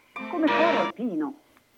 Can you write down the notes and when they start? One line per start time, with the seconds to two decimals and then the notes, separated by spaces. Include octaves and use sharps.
0.16 A3 C4 D6
0.47 D2 A#2 G#3 E4 A#4 D5 F5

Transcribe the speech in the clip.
come coro alpino.